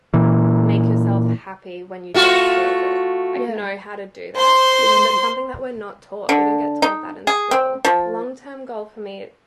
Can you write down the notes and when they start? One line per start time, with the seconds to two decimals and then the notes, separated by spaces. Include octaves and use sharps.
0.14 A#2 E3
2.14 A3 F4 F#4
4.36 C5 C6
6.29 D3
6.82 D#4
7.27 G#4
7.51 C4
7.85 F3